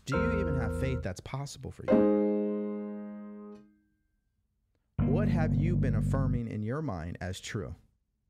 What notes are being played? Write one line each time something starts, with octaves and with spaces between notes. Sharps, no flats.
A#1 E2 A#4 C5 E6 F6
G#3 D#4 C5
G1 A#3